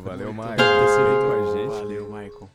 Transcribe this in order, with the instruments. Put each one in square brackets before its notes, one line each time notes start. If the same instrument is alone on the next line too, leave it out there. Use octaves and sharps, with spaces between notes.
[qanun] G#4 C5 F5 C6